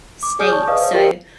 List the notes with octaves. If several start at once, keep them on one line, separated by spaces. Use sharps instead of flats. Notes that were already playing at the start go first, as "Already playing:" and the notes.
D6
G#4 D5 G#5 D#6 F6 G6
C#5 D5 A5 C#6
B4 D5 D#5 F5 D#6
C5
F4 G4 A#4 C5 D5 G5